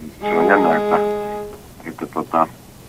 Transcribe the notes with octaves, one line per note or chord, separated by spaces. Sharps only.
G#3 G#4